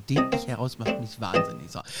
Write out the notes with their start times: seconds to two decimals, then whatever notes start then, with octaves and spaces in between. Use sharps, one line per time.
0.16 C2 C3 D#5
0.32 A#3 C4
0.86 G3 A3 C4 D4
1.34 A#1 E3 C4 D#5 A5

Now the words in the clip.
Den ich heraus macht mich wahnsinnig. So.